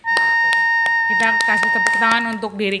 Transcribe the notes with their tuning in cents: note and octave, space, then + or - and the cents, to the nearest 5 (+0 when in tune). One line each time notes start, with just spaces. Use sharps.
A#5 -15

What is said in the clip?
gitu. Kita kasih tepuk tangan untuk diri